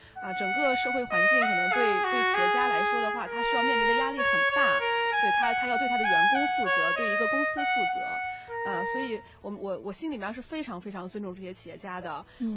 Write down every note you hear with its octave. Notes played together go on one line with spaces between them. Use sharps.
F#5
D#5
F#5
G#4
F#4
G#4
A#4
C#5
C#5
A#4
G#5
F#5
F#5
G#5
F#5
C#5
D#5
F#5
F#5
A#4